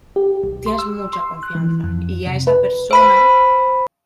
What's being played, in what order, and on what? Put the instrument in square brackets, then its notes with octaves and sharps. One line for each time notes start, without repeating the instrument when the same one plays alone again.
[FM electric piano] G4
B1
C6
E6
C6
F#6
E3
F2
C3
B4
[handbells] C5 B5 B6